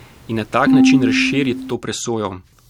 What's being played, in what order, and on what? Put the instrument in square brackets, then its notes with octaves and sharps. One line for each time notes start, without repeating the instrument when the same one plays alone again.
[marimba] C4